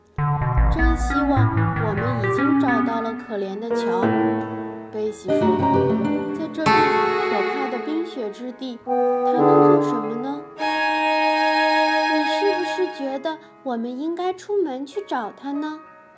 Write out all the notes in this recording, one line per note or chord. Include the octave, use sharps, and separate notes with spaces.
D3
B2
A1
B3
C#4
A2
E3
D#3
A#2
G4
C#4
B3
A#3
A2
D4 G4 D#5
A3 F#4 A#5
C3 C#4 G5 A#5
G4 B4
A3
D4
A3 F#4 G#4
B3 G5
D3 G#4
D#4 G#5